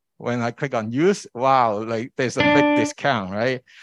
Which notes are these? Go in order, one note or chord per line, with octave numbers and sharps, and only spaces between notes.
D4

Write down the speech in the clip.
When I click on used, wow, like there's a big discount, right?